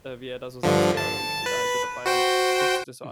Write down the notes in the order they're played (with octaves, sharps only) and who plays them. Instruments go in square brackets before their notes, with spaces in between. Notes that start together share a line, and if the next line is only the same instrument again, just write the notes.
[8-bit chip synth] G2 D3 F3
A5
B4
F#4 C5 G5